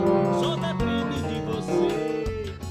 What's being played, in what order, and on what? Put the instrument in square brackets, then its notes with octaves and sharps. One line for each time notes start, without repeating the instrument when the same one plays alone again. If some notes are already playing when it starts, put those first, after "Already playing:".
Already playing: [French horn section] F3 G3 [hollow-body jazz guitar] G#3
[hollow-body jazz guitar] C#2
C#2
F#3
A#3
D3
D#3
F#2
[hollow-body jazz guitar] D#3 [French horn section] F3 G3
[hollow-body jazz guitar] D#3